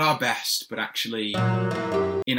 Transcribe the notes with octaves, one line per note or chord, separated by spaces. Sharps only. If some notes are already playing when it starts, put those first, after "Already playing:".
A#2 F#3
E3 A#3
F#2 G4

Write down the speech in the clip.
our best, but actually in